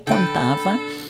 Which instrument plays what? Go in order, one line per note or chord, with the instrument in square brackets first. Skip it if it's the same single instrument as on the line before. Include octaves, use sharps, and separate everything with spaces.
[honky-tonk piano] D3 [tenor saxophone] A4 [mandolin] B4 G5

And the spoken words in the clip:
contava